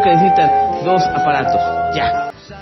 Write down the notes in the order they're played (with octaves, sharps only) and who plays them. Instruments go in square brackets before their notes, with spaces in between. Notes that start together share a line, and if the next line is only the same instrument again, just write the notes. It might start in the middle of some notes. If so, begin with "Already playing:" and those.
Already playing: [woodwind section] G5
E2
E2
C#3
F3
E2 F#5
E2
C#3
F3 F5
E2
E2
D3